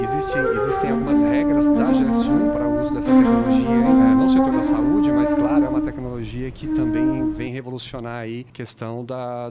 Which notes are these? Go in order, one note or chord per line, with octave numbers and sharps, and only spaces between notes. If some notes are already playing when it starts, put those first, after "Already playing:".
Already playing: G4
C5
A#4
G#4
G4
A#3
D4
A#3
C4
A#3
D4
C4
A#3
C4
A#3
C4
D#4
D4
D#4